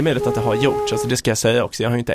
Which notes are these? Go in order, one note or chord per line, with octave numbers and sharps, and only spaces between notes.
G#4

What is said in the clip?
är möjligt att det har gjorts, alltså det ska jag säga också, jag har inte